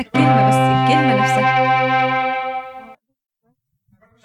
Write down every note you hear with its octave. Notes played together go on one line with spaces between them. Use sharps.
C3 C4